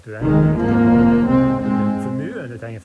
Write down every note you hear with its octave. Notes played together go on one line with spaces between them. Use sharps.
F1 D#2 D#3 G#3
G#1 G#2 F3 A#3
F1 D#2
C2 C3 G#3 C4
A#1 G#2 G#3 C4